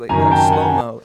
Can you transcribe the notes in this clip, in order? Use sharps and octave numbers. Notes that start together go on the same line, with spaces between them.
F#2 D#3 G#5 A#5
G5 A5
F#5 G#5